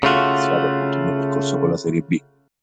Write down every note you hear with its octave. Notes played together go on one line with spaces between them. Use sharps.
C#3 A3 F4 F#4